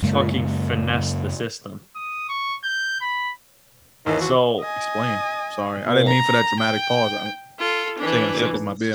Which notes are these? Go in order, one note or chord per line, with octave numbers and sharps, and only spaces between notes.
F#2 C#3 G#3 A#3
D#6
C#6
G6
B5
D#2 D#3 E3
F#4
D#5 G#5
A#5
G5
F4 A4
E3 D4